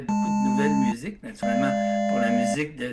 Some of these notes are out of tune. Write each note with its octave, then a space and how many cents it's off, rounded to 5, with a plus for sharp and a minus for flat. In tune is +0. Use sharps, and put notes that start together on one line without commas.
G#3 -10 A5 +0
G#3 -10 D5 +0 F5 -25